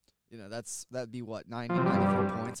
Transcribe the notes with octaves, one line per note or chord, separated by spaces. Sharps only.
F3
C3
G3
G2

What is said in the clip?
you know that's that'd be what 90, 94 points.